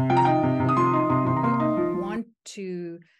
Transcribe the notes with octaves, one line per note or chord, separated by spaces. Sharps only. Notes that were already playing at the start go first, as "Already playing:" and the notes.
Already playing: C3
F3 G5
A#5
D#4 G5
C3
C3
D#6
F3 C6
D#4 C6
C3 C6
C3 C6
A#5
A#3 C6
D#4
F3
F3